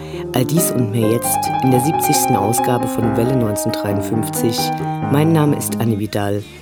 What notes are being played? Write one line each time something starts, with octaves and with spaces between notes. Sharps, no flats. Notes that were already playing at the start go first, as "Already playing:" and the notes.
Already playing: D#2
F3
D3
G3 D#5
G3
G1 C5
G1 G5
G#5
D#3 G5
G#5
G5
G1
G#5
G5
B2 G#5
G5
C4 G#5
G5
B2 G#5
G5
C4 G#5
C4
C2
D#4
D#4
D#4
G2
D#3
B3
D#3 G5
D#3
G#2
D#3
G#2
G#3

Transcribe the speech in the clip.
All dies und mehr jetzt in der 70. Ausgabe von Welle 1953. Mein Name ist Anne Vidal.